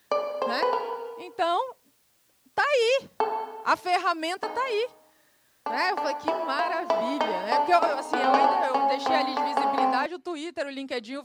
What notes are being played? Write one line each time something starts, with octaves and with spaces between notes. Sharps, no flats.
D5
C5
B4
A#4
A4
D#4
D4
D4
E4
F4
E4
D#4
D4
D#4
B3
C4
C#4
D4
C#4
C4
D4
C#4
C4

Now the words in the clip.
Né? Então, tá aí. A ferramenta tá aí. É, eu falei, que maravilha, né? Porque eu, assim, eu ainda eu deixei ali de visibilidade o Twitter, o LinkedIn, o